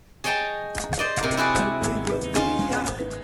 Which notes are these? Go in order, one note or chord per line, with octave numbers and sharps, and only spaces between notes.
G#4 C#5 D#5 G5 A5 A#5
C5 D5 D#5
C3 A#4
E4 F#4 G#4 D5
C#4 F4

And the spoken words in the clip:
Al mediodía,